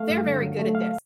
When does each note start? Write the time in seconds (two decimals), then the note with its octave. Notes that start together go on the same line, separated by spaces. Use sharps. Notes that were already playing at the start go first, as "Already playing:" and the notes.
Already playing: A3 F5
0.10 G2
0.26 D3
0.42 F#3
0.59 A3
0.75 F5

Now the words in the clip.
They're very good at this.